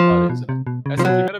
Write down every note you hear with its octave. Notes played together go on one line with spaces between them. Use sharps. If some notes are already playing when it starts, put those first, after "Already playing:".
Already playing: F3
F2
B2
C3
B2
C#3
C3 F3
B2 F#3